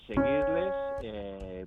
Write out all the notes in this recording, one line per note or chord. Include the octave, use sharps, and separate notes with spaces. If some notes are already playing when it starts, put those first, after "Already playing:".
C#4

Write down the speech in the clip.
seguirles, eh,